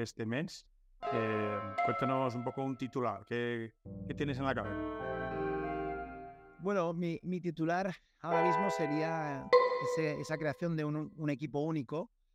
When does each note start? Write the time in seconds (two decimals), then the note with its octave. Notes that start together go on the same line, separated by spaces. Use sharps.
1.03 C4 G#4 E5 F5
1.16 C#5
1.78 E5 F5 C7
3.85 A#1 G2
4.65 A3 D#4
4.99 A#1 C3 C4 G5
5.31 D#3 G4
5.62 G4 F5
8.30 G#4 B4 E5 G5 A5 B5
9.53 B4 C6